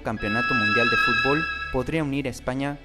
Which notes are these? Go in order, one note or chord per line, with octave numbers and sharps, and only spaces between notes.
E6 G#6